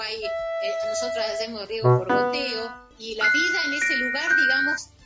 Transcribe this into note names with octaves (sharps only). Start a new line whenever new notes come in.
E5
B2
B3
F6 F#6 C7
A#6 D7
F#6 G6